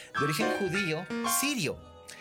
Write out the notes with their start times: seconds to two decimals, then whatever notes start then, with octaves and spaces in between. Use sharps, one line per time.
0.15 C#6 D6 E6 G6 G#6
0.40 D#4 F4 F#4 C5 D5
0.55 G5
0.74 F6 A6 C#7 D#7
1.10 A#3
1.24 F5 G5 C6 C#6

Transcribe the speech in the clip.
de origen judío, sirio,